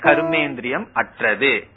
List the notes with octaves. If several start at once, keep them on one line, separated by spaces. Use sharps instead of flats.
E4